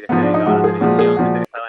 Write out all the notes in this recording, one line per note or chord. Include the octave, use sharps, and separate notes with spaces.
G#2 F3 G#3 B3
D4
D#4
G#2 F3 G#3 F#4
G#4
A#2 F3 G#3 F#4
G#4
A#2 F3 G#3 F#4